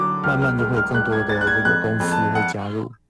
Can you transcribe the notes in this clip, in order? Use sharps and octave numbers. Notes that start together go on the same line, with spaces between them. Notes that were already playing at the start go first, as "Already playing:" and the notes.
Already playing: D3 F#3 D6
C#2 F6
F6
G#3 F6
F6
C#2 F#6
G#6
G#3 A6
F#6
G#6
F2 F#6
F2
A5
F#5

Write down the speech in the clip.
慢慢就会有更多的这个公司会加入。